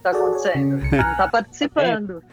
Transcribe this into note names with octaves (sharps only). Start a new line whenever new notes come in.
F#4 G#4 A4 D5
G#4 C#5
C#3 C#4
C2 C#7
G#5 A#5 F6 F#6